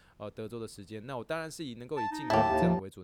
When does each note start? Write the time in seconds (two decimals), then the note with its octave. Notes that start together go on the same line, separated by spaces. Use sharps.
1.97 A5
2.11 D#4
2.30 D#2 A2 E4 G4 A5
2.47 D#2
2.62 F3